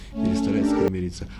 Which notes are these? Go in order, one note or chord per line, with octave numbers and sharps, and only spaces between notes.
A3 C#4
D4 G4 A4 A#4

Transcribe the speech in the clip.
или старается примириться.